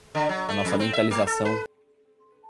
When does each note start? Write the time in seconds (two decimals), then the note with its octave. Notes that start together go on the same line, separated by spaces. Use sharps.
0.15 D3
0.29 F#3
0.49 A3
0.65 F2
0.80 C4
0.93 E5
1.11 A3
1.27 A4
1.45 B4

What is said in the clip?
a nossa mentalização